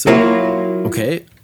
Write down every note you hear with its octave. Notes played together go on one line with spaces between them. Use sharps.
F#3 A#3 E4 F4